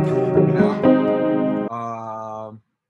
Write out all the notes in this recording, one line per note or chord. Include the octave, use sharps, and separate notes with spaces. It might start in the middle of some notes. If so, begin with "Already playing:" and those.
Already playing: C3 D#3 F#3
C3
D#3 F#3
G#3
C4 D#4